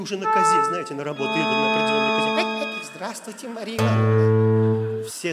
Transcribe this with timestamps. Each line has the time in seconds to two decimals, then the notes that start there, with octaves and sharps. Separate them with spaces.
0.25 A4
1.18 A3 D#6 G#6
3.79 A2